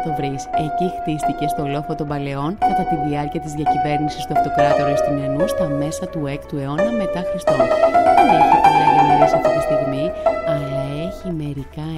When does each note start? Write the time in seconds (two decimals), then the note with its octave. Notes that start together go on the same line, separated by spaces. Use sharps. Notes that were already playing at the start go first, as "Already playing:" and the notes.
Already playing: F#5
0.53 F5
1.23 F5
2.62 F#5
3.66 F#5
4.35 F5
4.59 D5
4.70 D#5
5.40 C#5
6.78 D5
7.47 D#5
7.60 E5
7.71 D#5
7.83 E5
7.94 F5
8.06 F#5
8.17 G5
8.29 G#5
8.41 G#5
8.52 A5
8.64 G5
8.75 G#5
8.87 A5
8.99 G5
9.09 F#5
9.22 E5
9.33 E5
9.45 D#5
10.26 E5